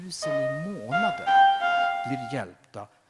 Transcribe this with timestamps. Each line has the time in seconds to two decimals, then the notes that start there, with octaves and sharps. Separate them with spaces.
0.23 D#5
0.92 F5
1.27 G5
1.62 F5